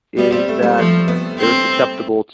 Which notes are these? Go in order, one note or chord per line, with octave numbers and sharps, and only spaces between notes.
G3 B3
C4
A3
G3
F3 A3
B3
C4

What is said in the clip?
is that they're susceptible